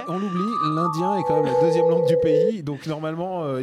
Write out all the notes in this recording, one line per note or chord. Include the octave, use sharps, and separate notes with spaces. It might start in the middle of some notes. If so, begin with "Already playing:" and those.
Already playing: D6
D#6
D6
C#6
C#6
A5
G#5
B4
A#4
B4
A#4
B4
C5
B4
A#4
A4